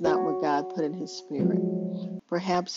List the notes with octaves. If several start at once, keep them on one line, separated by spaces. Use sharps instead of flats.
F#4 C#5
F3 F#3 G#3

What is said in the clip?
not what God put in his spirit. Perhaps